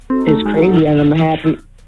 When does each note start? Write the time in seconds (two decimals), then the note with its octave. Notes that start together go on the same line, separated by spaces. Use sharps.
0.10 C4 D#4 F#4 A4
0.28 A3
0.46 G#3
0.63 F#3